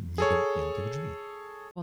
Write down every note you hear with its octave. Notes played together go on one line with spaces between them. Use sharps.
G#4 A4 C#5